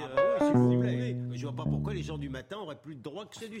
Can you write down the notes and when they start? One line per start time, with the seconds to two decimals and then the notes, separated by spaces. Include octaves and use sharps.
0.17 C#5
0.41 D4
0.54 B2
1.66 D2